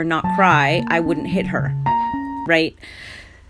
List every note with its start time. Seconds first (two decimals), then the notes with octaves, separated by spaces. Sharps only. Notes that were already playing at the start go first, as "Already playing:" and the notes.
0.24 F#3 A5
0.51 C#3
0.79 A#3
1.06 C#4
1.32 F#3
1.59 C#3
1.86 A#3 A#5
2.14 C#4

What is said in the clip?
and not cry, I wouldn't hit her, right?